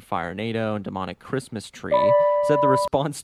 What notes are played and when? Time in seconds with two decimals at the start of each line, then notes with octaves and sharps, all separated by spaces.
1.91 D5 B5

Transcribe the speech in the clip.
Firenado and Demonic Christmas Tree, said the response